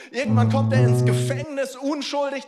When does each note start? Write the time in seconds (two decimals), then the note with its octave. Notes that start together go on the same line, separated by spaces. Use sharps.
0.25 A2
0.72 B2